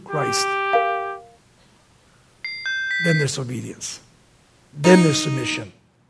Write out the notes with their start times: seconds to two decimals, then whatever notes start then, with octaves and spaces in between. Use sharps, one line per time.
0.11 G4
0.73 A#4 F5
2.45 C7
2.66 G6
2.91 B6
4.84 D#4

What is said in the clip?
Christ. Then there's obedience. Then there's submission.